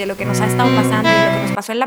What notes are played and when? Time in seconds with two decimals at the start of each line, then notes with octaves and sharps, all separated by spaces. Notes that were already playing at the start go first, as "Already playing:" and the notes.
0.19 B2 F#3
0.62 C4
1.05 C3 G3 E4